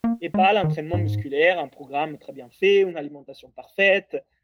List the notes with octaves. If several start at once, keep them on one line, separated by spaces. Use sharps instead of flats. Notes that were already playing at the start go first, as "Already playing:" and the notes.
A#3
G#3
D#3
G#2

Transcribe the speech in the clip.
et pas l'entraînement musculaire, un programme très bien fait, une alimentation parfaite,